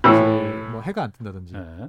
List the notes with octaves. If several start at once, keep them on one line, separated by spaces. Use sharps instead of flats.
A2 E3